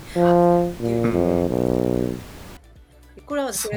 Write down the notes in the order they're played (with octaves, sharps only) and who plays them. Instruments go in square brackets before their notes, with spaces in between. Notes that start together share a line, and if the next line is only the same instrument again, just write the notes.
[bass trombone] F3
A#2
F2
B1